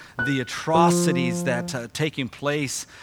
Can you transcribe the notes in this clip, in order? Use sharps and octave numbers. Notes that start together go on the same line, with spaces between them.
F#6
F3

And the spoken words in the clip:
the atrocities that uh, taking place